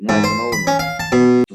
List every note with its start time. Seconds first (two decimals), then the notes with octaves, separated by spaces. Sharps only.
0.09 G#2
0.24 C5
0.52 B5
0.67 C#4
0.79 F5
1.00 A5
1.12 B2